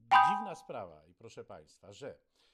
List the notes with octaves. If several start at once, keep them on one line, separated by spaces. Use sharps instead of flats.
G5 G#5 B5 C6 D#6 G6